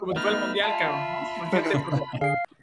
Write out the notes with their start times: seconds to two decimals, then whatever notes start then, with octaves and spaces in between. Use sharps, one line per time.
0.16 A3 B3 D#4 B5 F6
0.64 F4 E5 A5
2.21 D3 G#4 F5 C7